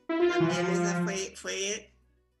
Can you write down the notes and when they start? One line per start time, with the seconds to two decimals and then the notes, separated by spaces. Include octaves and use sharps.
0.09 E4
0.20 F4
0.30 F4
0.40 E3
0.51 F3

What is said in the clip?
también esa fue, fue,